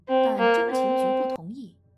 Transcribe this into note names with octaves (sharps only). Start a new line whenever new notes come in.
C4
A#3
C4